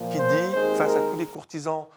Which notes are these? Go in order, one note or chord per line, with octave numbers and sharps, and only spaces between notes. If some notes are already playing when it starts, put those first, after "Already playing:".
Already playing: A#2 F3 A#3
C5
D#2 D#3 G#3 C4 C5
A#4